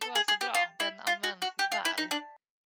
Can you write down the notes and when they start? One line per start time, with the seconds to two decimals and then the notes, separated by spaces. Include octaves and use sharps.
0.01 A4
0.15 G#4
0.28 G#4
0.41 G4
0.54 F4
0.80 E4
1.07 F4
1.23 F#4
1.42 F#4
1.59 G4
1.72 F4
1.85 E4
1.98 D#4
2.11 D4